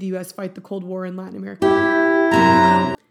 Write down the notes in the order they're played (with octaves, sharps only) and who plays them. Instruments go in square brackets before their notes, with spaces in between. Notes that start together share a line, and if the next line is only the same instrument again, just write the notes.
[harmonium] E4 [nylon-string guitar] G4
[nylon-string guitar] F#2 C3 F#3 [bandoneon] A#5